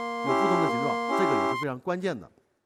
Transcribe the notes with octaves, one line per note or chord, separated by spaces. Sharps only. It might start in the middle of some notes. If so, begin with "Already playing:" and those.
Already playing: A#3 C6
C#4 E4 G4
A#3
C#4 E4 G4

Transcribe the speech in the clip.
有不同的形状，这个也是非常关键的。